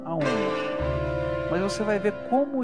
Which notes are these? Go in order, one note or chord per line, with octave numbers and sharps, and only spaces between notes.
G#2 D3 C5 D5
D2 C3 E4 F4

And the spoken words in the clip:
a uma. Mas você vai ver como o